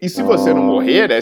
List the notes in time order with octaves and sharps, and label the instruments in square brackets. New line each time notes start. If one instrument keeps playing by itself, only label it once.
[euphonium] G2 [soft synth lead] C4